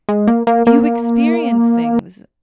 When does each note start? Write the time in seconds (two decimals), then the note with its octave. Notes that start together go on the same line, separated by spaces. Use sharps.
0.09 G#3
0.28 A#3
0.47 A#3
0.67 A#3